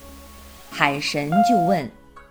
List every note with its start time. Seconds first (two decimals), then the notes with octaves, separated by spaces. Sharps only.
1.32 F5